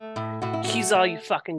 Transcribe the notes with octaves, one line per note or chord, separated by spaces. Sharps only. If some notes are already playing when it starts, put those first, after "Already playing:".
Already playing: A3
A2
A2 F#4
E4
A3 F#4
A3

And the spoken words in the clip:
He's all you fucking